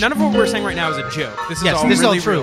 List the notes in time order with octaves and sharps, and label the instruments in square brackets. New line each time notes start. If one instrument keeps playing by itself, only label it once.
[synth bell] G#3
C4 A#4 C5 F#7
D#5 D#6 F6 G6 C7
A#5 C#6 E6 A6
G3 B3 C#4 C7 C#7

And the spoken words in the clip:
None of what we're saying right now is a joke. This is yes, all this really is all true.